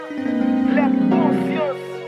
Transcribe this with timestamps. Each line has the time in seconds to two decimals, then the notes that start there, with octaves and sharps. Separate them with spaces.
0.10 D4
0.18 C4
0.25 A#3 D4
0.40 G#3 C4
0.65 C4
0.71 G3 A#3
1.01 F3 G#3
1.31 G3